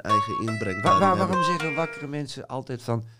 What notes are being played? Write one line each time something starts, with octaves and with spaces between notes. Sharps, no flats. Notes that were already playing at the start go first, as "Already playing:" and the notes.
C#5
E5
C#5
C5
A#3